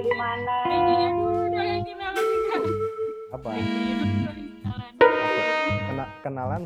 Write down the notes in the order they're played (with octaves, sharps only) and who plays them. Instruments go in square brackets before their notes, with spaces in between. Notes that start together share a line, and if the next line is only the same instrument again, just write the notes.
[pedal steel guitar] B5
F4
[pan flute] A4
[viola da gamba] G#3 A#3 E4
[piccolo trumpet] D#4 [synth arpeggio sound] A#4 B4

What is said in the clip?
di mana PJ-nya dulu dah yang kenalan nih kak. Apa? Dulu yang kenalan. Aku Baru kena, kenalan